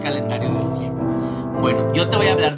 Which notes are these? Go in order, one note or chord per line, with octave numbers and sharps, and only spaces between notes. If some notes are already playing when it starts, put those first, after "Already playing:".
Already playing: A2 G3 D4
C2 C3 E3
E2 C3 G3 E4
A2 E3 C4 G4
G2 D3 C4 A4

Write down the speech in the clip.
calendario de diciembre. Bueno, yo te voy a hablar